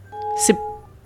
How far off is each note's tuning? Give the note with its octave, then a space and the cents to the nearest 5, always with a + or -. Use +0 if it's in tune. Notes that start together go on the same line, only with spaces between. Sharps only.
A4 -30 G#5 +0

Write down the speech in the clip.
c'est